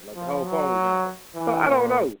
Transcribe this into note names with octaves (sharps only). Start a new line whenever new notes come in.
F3
F#3
E3
A#2